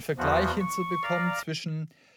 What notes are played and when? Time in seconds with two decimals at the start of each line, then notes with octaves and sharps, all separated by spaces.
0.18 E2 F3 F#4
0.59 C#6
1.03 D5 F5 A#5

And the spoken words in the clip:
Vergleich hinzubekommen zwischen